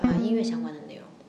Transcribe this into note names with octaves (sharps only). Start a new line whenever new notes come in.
B3
F3
A#3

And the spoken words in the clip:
啊，音乐相关的内容，